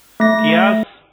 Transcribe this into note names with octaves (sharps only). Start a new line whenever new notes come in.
A3 A#6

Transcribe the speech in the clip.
Kias